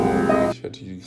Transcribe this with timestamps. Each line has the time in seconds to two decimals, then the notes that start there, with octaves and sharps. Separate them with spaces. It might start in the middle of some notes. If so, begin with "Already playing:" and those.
Already playing: C2 A#2 F3 G#3 G5
0.29 D#5